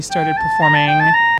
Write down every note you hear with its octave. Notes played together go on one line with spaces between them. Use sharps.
G5
A5
A#5
A5
G5
A5
A#5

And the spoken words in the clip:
started performing.